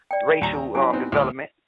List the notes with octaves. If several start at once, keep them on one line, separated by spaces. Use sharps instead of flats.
D5 G5
D#2 A#5
F#3 C#4 E4 G4 G#5
B3 C4 D#4
D2 F6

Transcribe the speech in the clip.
racial um, development,